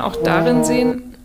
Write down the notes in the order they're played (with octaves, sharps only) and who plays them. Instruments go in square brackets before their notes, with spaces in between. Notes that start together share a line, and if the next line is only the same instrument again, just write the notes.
[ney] A#4
[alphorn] E3
[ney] B4
[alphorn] D#3 [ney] A#4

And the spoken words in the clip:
auch darin sehen,